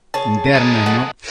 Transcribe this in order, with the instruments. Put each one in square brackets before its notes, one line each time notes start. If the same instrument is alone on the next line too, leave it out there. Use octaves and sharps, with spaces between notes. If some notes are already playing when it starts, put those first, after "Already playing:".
[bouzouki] G#4 C#5 [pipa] A5
[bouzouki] D#4 [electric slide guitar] G#4 A4 D#5
[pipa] F#5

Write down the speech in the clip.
internas, ¿no?